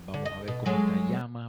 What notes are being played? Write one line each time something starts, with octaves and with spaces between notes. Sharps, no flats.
D3
D#5
B2
F#3 G#3 A3